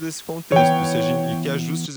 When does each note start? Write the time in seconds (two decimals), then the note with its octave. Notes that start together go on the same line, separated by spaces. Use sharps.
0.52 E3 B3 C#5 G5